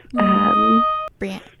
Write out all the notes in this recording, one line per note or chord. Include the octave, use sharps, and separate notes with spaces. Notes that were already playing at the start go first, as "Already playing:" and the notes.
D#5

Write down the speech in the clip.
Um, Brian-